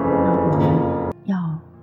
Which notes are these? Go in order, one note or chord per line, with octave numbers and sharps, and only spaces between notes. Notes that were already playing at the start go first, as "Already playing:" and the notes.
Already playing: F#1 F2 C#3 E3 A3
F#1 F2 C#3 F3 A#3